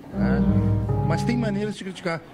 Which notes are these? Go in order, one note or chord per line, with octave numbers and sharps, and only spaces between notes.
B1 D#3 G3
G#2 G3
C#3